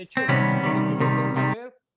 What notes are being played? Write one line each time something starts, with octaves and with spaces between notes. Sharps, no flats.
C4
C3 D#3 G3 B3 C#4
C3 D#3 G3
C3 D#3 G3
C3 D#3 G3